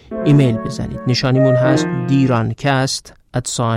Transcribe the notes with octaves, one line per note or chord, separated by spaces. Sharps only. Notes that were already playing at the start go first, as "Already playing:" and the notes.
A3 C5
F#3
A3
C#5
C#5
D#5
D#3
F3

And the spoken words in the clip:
ایمیل بزنید. نشانیمون هست دیرانکست at